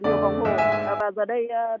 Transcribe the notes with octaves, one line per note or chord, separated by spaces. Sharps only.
F2 D3 A3 D5
G#2 G#3 E5
E5 G#5
E5 G#5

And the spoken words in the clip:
nhiều vòng hồ và giờ đây